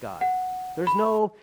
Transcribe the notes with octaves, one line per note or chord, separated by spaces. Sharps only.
F#5
B5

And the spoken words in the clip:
God. There's no,